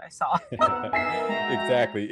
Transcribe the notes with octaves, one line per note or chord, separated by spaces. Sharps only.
B3 C4 F#5 A#5 E6
B3 D#4 A#4 E5 G#5 E6 B6 C7
G#3 F#4 E5 G5 A#5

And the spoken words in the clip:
I saw. exactly.